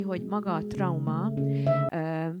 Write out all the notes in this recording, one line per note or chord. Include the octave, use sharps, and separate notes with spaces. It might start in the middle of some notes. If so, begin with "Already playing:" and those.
Already playing: G#3
B2
G#3
C#3
A3
C#3
D3 E5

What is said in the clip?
hogy maga a trauma ö,